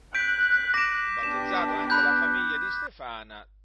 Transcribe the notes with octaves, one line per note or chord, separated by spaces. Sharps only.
F#6 G6 B6 D7
D6 A#6 D7 E7
B3 D4 G4 E7
B5 F#6 G6